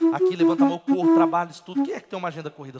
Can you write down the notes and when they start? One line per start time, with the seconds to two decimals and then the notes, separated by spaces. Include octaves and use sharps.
0.01 E4
0.20 F#4
0.40 E4
0.58 C#4
0.88 C#4
1.02 E4
1.75 C#4